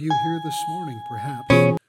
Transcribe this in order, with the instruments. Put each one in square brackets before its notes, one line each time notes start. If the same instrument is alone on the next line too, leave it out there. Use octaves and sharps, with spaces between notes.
[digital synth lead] G#5
[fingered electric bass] B2 [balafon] E3 F4 G#4 [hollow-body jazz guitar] C#4